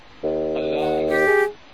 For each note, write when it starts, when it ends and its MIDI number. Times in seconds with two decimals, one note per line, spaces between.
0.23 1.23 39
0.79 0.99 78
1.08 1.43 67
1.27 1.45 68